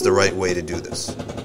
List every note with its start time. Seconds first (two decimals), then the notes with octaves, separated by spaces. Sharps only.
0.01 F#4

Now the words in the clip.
the right way to do this.